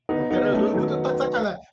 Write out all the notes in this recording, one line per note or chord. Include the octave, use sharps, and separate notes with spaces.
B3 D#4
B3 D#4
A3 C#4
D#3 F#3